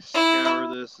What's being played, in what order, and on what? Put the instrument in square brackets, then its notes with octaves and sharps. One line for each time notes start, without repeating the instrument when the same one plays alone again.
[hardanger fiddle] E4